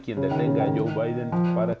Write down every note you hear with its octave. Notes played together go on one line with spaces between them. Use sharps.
C#3
D#3
C#3
D#3
F3